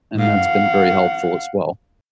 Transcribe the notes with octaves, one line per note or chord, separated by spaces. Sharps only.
F5 F#5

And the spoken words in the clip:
And mm. that's been very helpful as well.